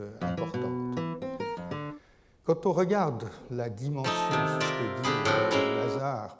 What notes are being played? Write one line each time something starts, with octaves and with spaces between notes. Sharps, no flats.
F2
E3
B2
E3
C4
A#4
F2
D3
F3 A3 D#4
C3 D#3
F4 A#4 D5 E5
D3 G4 G#4 B5
A2 F3 C4 F#4
G#3 A#3 C#4 E4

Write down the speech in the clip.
euh, importante. Quand on regarde la dimension, si je peux dire, euh, du hasard